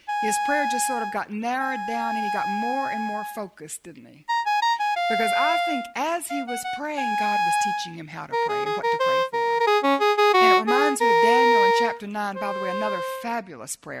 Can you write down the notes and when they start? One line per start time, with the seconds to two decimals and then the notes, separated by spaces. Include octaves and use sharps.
0.09 G#5
1.61 G#5
4.29 A#5
4.46 G#5
4.62 A#5
4.80 G#5
4.96 F5
6.30 F5
6.48 F#5
6.64 F#5
6.98 G#5
8.33 A#4
8.49 G#4
8.66 G#4
8.83 A#4
9.00 C5
9.33 A#4
9.60 A#4
9.67 G#4
9.83 C#4
10.01 G#4
10.18 G#4
10.34 F#4
10.68 G#4
11.01 A#4
12.35 C5